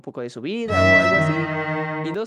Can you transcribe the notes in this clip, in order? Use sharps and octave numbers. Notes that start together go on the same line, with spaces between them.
F#2 E5
D#3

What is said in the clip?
poco de su vida o algo así. Y no